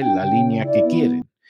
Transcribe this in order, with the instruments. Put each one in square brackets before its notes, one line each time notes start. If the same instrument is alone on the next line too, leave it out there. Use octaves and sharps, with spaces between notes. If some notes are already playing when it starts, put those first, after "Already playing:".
[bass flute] D4 [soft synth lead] G5
[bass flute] C#3
[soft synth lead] E4 [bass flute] D5
[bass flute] B3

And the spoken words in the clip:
en la línea que quieren.